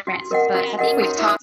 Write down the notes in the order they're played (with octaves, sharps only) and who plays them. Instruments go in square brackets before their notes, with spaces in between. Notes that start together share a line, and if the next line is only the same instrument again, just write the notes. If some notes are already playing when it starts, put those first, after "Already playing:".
[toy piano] F#4
A#4 D#5 F#5
F#4
A#4 D#5 F#5
[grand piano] C#4
[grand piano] D#4 [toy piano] F#4
[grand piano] E4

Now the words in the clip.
Frances books? Yes. I think we've talked